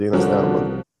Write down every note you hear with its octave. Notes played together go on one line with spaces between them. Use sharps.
C2 D3 F3 G3 C#4 F#4 A#4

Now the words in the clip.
én azt elmondom.